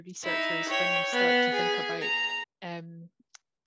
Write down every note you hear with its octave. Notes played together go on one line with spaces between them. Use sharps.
D#4 E4
C#5 G5
B3
G#4
A#5